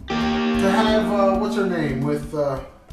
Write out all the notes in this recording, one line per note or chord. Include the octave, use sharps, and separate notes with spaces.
A#3 G4